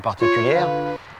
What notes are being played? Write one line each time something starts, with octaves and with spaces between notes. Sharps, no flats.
F4 C#5
D3 D4 B4 F5